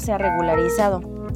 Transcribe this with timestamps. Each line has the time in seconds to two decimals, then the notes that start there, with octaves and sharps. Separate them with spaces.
0.20 F5 A5 F#6 G6 C7 C#7
0.52 A#4 A#5 E6 A#6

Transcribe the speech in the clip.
se ha regularizado.